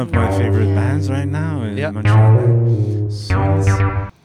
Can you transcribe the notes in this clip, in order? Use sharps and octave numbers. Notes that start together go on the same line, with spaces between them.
F#2
G2
G#2
A2
B2
A#2
G#2
F#2
G2
G2
G2